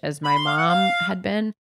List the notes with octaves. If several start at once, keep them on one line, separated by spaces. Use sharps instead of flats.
B5
C6
F5
F#5
F5